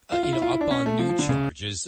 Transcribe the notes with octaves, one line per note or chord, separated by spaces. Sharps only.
F4
F4
E4
F4
E4
D4
C#4
A3
F3
F3
D3
C#3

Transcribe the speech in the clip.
Uh, you know, up on new charges.